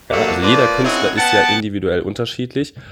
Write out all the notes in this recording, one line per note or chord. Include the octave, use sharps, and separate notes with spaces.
F#3 G3 A3 A#3 D4 A4
F3 A#3 F4 B4 D5
C4 C#4 D#4 E4 F#4 G#4
B3 F#5 G5 A5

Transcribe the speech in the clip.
Ja? Also jeder Künstler ist ja individuell unterschiedlich.